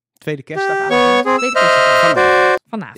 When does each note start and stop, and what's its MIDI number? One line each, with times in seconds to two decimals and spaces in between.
0.56 0.89 67
0.90 1.20 59
0.90 1.20 73
0.90 1.20 85
1.25 1.36 60
1.25 1.36 68
1.38 1.53 88
1.56 2.11 72
1.56 2.11 75
1.56 2.11 76
1.56 2.11 89
2.16 2.54 66
2.16 2.54 72
2.16 2.54 74